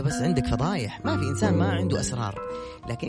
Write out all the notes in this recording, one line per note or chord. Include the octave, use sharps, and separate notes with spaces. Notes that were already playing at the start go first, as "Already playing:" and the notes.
B3 F5 G6 G#6
G2 F4 D6 E6 F6
G2 F3 C#4 A4 B4 C5
G3 G#6
B4 C6 E6